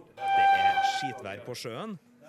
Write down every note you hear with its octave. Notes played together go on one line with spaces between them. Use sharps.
G5